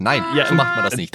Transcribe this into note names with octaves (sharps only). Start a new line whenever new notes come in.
F4
E4
F4